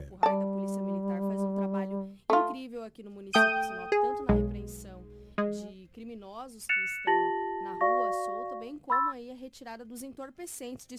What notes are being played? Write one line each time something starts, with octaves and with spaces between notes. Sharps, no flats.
G3 D5 A5
A3 F4
A3 G5 D#6 G6 D#7
G#4
B1 G#3
G#3
F#6 A6 C#7 E7 F7
F4 G4 A5 A6 A#6 F#7
F#4 D5 F5 C#6 A#6
B5 C6 E6 A6